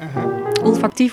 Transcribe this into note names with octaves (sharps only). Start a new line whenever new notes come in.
A#2 G4
G#4
F3 A#3 C#4